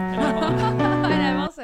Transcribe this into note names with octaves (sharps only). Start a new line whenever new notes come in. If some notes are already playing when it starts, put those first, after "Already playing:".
Already playing: F#3
A3
B2
D4
F#3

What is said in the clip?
En hij, wa- en hij was er.